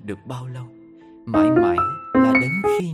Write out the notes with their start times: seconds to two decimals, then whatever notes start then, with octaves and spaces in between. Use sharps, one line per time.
1.34 D#4
1.56 F4
1.78 E6
2.15 C4
2.35 C#7
2.64 G#4